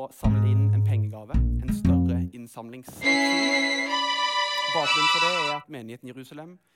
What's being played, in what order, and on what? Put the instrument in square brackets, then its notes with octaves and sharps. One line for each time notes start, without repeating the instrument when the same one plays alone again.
[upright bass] G#2
A#1
G#3
F2
[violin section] C#4 E4 B4 B6 C7
D5 B5
B5 D6 E6 F#6